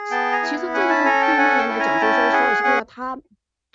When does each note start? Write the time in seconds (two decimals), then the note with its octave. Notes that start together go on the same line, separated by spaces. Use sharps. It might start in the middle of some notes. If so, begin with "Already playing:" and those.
Already playing: G#4
0.11 B3 G5 A5
0.32 G#5 A#5
0.42 E4
0.74 C#4 F#5 G#5
0.90 A5 B5
1.05 A4 G#5 A#5
1.21 G5 A5
1.37 C#4 F#5 G#5
1.58 G5 A5
1.69 E4
1.79 G#5 A#5
2.01 C#4 G5 A5
2.33 G#4 F#5 G#5
2.64 C#4 F#5 G#5